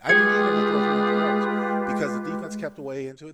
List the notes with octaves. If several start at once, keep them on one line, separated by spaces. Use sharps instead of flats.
G#3 F4 G4 G#4 B4 G#6 C#7